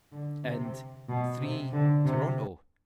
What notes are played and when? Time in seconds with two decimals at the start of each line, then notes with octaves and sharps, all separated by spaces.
0.12 D3
0.44 C3
1.09 B2
1.41 C3
1.73 D3
2.05 C3